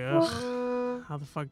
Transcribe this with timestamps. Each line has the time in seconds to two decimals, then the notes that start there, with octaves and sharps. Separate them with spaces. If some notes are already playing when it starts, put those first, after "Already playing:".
0.11 E3 E4
0.26 A#3
0.40 B3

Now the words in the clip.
ugh, how the fuck